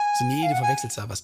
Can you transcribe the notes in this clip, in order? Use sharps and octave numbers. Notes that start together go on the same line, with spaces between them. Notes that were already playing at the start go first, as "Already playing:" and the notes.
Already playing: G#5
F5
F#5
G#5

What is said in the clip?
Ich so, nee, du verwechselst da was.